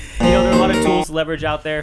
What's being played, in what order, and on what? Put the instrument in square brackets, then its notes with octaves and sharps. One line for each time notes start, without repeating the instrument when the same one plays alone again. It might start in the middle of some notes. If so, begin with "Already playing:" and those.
[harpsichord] A#2 F3
D#2 C5
A#4
D#3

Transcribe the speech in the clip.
You know, there are a lot of tools to leverage out there.